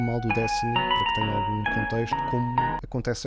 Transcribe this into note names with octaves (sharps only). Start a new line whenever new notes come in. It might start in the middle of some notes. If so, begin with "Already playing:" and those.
Already playing: F#5
E3 B3 G#5
F#3 B3 A#5
B5
A#5
C#3 F#3 A#3 A#5
E3 A#3 C#4 G#5
C#3 E3 B3 A#5
D#3 G#3 B3 A#5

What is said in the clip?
mal do Destiny, para que tenha algum contexto, como acontece